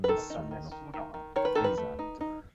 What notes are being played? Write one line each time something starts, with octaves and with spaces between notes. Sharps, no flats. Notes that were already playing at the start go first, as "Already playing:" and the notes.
B4
D#3 A4
D#4
D#3
D#3
D#3
D#3
D#3 C#5
B4
D#3 A4
B4
A3
D#4
D#4